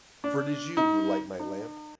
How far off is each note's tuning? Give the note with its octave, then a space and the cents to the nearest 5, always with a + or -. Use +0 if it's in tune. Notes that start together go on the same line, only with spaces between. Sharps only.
D4 -25
D#4 +30
D#4 -45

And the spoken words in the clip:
For it is you who light my lamp.